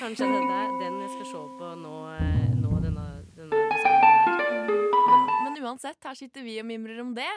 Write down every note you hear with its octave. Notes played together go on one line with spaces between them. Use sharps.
C4 C5 B5 C#7
E2 C#4 D4
G#2 B2 B3 C#4
A#1 F2 E3 F#3
A4
G#5
G5
A5
F4
D5
G#4
B5
B5
A5